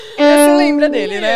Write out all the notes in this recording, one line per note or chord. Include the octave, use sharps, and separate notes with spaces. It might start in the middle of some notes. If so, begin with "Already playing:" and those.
D4